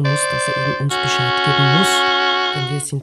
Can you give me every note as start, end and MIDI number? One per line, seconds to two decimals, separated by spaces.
0.05 0.84 72
0.05 0.80 74
0.91 2.65 61
0.91 2.81 66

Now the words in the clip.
muss, dass er eben uns Bescheid geben muss. Denn wir sind